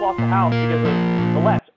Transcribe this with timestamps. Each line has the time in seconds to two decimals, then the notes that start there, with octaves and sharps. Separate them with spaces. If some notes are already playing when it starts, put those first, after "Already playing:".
Already playing: F4
0.18 A#2
0.52 A#3
0.85 F3
1.18 A#2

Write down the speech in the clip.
lost the House because of the left,